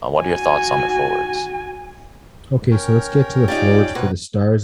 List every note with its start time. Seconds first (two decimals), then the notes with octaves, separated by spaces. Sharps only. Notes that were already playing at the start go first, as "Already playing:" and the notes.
0.18 F#4 G#5
2.71 C#4 A#4 C#5 G5
3.48 D#4 F4 G4 D5
3.95 B2 C4 A#4 B4 C#5